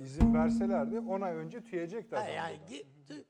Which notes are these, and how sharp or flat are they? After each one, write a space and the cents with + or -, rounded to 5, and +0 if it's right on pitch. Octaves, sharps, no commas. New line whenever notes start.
A#3 -20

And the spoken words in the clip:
İzin verselerdi 10 ay önce tüyecekti adam. yani.